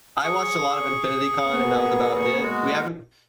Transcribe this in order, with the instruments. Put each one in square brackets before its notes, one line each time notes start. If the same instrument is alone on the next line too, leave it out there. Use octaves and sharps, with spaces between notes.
[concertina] G#4 C#6
[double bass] A#3 B3
[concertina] G#3 F#4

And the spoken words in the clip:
I watched a lot of Infinity Con, and that was about it. We haven't